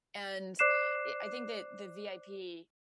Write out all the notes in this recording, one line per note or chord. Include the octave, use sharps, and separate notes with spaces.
C5 D5 D6 F#6 C7 E7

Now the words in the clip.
And I think that the VIP